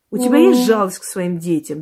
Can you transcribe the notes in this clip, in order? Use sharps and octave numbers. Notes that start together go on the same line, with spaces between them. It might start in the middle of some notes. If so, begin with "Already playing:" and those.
B3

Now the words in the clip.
У тебя есть жалость к своим детям?